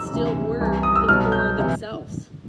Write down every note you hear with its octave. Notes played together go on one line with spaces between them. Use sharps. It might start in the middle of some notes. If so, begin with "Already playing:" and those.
Already playing: E6
D2 C3 E3
C2 C3 E3
D#6
E6
C2 B2 F#3 F6
G6
C3 E3